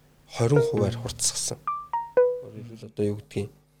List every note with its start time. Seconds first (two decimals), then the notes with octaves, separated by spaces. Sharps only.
0.56 A#4
0.77 A#2
1.67 D6
1.93 A#5
2.17 B4